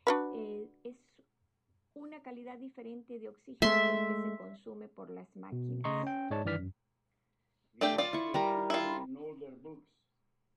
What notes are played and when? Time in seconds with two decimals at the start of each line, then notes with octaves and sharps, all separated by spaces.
0.07 D4 F#4 B4
3.62 G#3 A3 E5 C6
5.52 B2
5.84 C#3 A3 D#5 A#5 C6 C#6
6.03 C#4 G5
6.30 G#2 G#3 C#5 D5 A5
6.45 G2 D#3 E3 D5 F6 B6
6.58 F#2
7.81 A3 D4 G4
7.98 F4 D5
8.13 E4 C#6
8.34 G3 A#4 A#5
8.70 E4 F4